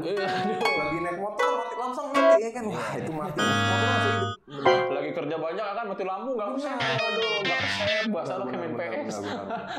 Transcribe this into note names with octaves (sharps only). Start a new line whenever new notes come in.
F#4
G#5 C#6
B4 E6
C#4 E4 C5
G#2 A#3 C#4 D#6 F#6 G7
F#4 C5 F5 G5 B5 C6
C3
D#5
A#4
C4
G2
A3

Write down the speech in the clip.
Iya, aduh. lagi naik motor mati langsung mati ya kan wah itu mati motornya nggak hidup Benar. Lagi kerja banyak kan mati lampu nggak. Benar. Waduh, nggak kesep. Bahasa Benar, benar, PS.